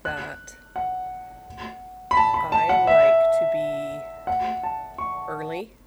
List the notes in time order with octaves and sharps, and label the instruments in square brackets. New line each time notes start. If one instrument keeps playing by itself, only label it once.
[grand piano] F#6
F#5
B5
A5
B5
A5
F#5
E5
F#5
A5
C#6